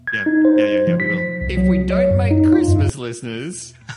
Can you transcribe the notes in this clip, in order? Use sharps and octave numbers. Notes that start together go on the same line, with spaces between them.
G#6
D#4
C5
F3
B6
C2
F#3
C#5
F#2
D#4
F4
F#2